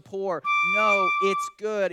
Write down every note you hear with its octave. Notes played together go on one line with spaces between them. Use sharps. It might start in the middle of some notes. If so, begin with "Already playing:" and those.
D6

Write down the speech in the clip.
poor? No, it's good,